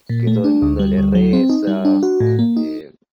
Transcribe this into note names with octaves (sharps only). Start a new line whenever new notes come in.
A#2
A3
D4
D2
G3
D2
F#3
C4
D#4
G3
D4
F#4
A2
A#3
D#4